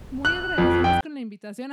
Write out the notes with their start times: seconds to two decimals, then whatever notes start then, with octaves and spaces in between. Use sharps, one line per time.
0.25 F#6
0.58 F2
0.84 G5